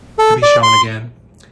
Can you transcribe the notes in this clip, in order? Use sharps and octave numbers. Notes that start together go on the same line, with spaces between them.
A4
D5
C6